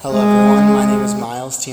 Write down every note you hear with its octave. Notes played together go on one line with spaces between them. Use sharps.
G#3